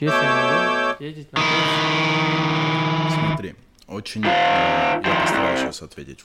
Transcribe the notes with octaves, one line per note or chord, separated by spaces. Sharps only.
B2 A3 C#5 D6 E6 G6
D#3 E4
D#3 F4
D#3 F3
C2